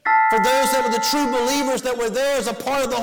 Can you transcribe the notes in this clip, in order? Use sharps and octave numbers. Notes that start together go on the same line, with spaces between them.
A5 E6 F6 A6 B6 C7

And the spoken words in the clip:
For those that were the true believers that were there as a part of the